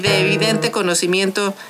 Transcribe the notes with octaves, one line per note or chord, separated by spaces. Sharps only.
D#3 E3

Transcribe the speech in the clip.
de evidente conocimiento